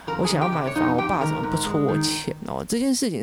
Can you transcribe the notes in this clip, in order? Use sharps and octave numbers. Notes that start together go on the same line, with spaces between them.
F2 A#4 A#5
G#4 G#5
D#3
G4 G5
C3
C#5
F2 D#4 D#5
F2 G4 G5
D#3 A#4 A#5
G#2
G#3
D#3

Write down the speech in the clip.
我想要买房，我爸怎么不出我钱哦？这件事情。